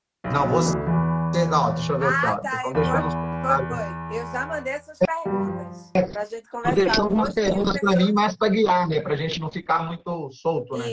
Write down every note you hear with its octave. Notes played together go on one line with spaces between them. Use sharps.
B1 B2
B1 B2
E3
D2 D3
E2 E3
E2 E3
G2 G3
F3